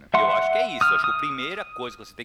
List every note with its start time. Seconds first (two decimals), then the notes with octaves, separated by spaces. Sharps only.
0.14 E5 F#5 C6
0.81 D#6 F6
1.04 D#6